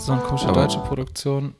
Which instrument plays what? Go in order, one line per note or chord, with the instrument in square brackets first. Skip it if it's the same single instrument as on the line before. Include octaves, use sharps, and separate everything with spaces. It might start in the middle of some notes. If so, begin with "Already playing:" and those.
Already playing: [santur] A3
B3
[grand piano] A1 A2 G3 E4 G4